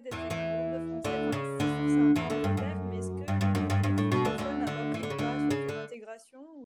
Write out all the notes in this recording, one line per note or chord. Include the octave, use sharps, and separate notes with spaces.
E2 E3
E2 E3
D2 D3
C#3
D2 D3
E2 E3
D2 D3
G2
F#2
G2
G2
F#2
G2
G2
A2
B2
D2 D3
D2 D3
D2 D3
E3
D3
C#3
D2 D3
C#3
D3